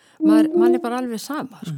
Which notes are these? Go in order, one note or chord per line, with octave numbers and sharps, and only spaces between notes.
D#4
F4